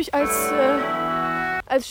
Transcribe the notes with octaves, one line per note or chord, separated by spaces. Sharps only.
G2 F#3 A3 E4 F#4
E3 B3 E4
F#4